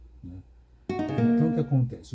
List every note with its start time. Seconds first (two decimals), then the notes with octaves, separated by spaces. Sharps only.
0.89 F#4
0.99 D#4
1.08 C#3
1.18 A#3